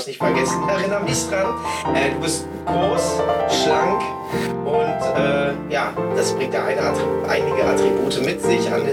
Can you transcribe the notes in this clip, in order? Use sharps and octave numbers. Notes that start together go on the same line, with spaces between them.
D2 C3 F3 C4 E4 A5 C6
A#5 D6
A5 C6
A5 C6
E2 E3 A#3 E4
A#5 D6
A5 C6
E2 D3 G3 C4 E4 G5 A#5
E2 D3 F3 F5 A5
D5 F5
C5 E5
A4 C5
A#4 D5
D5 F5
E5 G5
C3 G3 C4 E4 F5 A5
E5 G5
G5 A#5
A5 C6
A5 C6
C2 C3 F3 A#3
F5 A5
E5 G5
C5 E5
D2 D3 F3 A3 E4 C5 E5
A2 F3 A3 A4 C5
G4 A#4
A4
A4
G4
A4
F2 D3 A3 G4 A#4
A4 C5
G4 A#4
G4
G4
A4
G4 A#4
A4 C5
C2 C3 G3 D4 A#4
A4
G4 A#4
A2 F3 A#3 G4 A#4